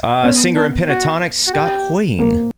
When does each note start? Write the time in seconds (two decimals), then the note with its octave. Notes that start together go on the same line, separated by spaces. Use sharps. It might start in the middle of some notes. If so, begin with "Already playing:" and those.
0.23 B3 C#4
0.55 D4
0.89 F#4
1.47 F#4
1.54 G4
2.19 A#3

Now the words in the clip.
Uh, singer and Pentatonix Scott Hoying,